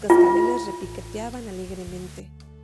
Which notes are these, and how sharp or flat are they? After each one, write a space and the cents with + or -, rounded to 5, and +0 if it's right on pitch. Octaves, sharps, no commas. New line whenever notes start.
F4 +10